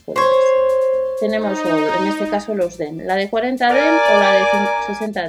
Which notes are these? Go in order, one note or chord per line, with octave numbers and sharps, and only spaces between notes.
C5 C#5
D#4
A#4 D5 G#5 D6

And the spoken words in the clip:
colores. Tenemos en este caso los DEN, la de 40 DEN o la de 60